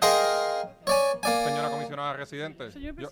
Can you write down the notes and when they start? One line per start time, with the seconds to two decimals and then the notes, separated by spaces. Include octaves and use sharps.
0.02 G#4 A#4 D#5 F5 G5 C6
0.87 C#5 D5 G#5
1.23 A#3 D5 G#5